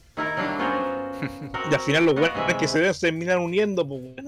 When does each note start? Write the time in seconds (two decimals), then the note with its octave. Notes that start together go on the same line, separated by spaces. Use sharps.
0.17 D#3 E4 A#4
0.37 F#3 G3 A#3 D4 F5 A5
0.59 B3 C#4 F4 F#4 A#4 C5
1.54 C4 F#4 A#4
2.16 B3 F#4 D#5 F5
2.35 C3 E3 G#3 B4 E5